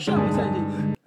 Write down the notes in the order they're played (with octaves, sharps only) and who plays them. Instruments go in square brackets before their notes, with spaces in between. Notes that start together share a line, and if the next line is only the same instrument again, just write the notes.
[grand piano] G#2 [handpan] D3 G#3 D#4 G#4
[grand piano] G2
G2
[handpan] D3 G#3